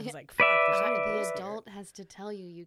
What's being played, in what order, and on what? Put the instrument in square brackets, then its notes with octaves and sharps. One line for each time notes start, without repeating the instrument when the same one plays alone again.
[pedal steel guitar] B4 D5 E5